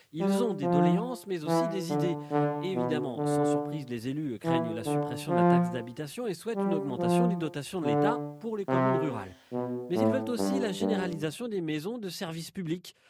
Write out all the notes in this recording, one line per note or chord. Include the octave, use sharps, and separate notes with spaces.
G3
F3
E3
D3
D3
B2
D3
E3
D3
F3
G3
F3
D3
C3
B2
A2
G2
G2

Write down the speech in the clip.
Ils ont des doléances, mais aussi des idées. évidemment, sans surprise, les élus craignent la suppression de la taxe d'habitation et souhaitent une augmentation des dotations de l'État pour les communes rurales mais ils veulent aussi la généralisation des maisons de services publics.